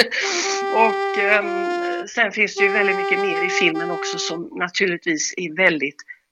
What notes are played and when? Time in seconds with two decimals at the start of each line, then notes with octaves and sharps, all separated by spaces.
0.21 G4
0.32 F4
0.43 G4
1.39 G4
1.43 F4
2.56 G4
3.74 G4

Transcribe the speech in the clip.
och um, sen finns det ju väldigt mycket mer i filmen också som naturligtvis är väldigt,